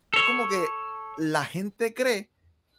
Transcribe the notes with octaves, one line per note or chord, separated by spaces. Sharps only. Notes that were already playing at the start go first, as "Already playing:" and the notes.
A4 C#5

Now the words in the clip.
es como que la gente cree